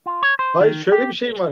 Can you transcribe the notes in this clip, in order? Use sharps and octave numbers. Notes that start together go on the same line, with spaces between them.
F4
C#5
C5
D#3
G4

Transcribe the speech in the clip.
Hayır şöyle bir şey var.